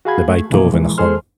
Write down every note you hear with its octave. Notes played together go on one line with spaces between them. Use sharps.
F#4 G#4 F5 G#5 B5 G#6
A3
C2 G2 B2 E3 F3 A#3
A#2 E3 G#3
G#3 G#4 A4 C5 C6 F6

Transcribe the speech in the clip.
לבית טוב ונכון?